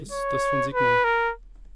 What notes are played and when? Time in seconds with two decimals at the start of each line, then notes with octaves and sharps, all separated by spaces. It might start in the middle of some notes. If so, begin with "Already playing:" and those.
0.12 C#5
0.74 B4
1.04 A#4